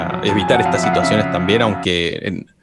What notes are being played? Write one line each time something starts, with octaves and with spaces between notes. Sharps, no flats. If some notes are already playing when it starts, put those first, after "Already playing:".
Already playing: B1 F2
F#3
F2 A5
G#5
F#3
F#5
F2 F5
E5
F2 F#5
F5
C#3 E5